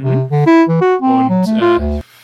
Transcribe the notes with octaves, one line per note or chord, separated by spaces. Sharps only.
C3
D3
E4
E3
F#4
C4
F#3
A3
F4
D2